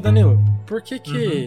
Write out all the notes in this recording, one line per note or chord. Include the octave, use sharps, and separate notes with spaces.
G#2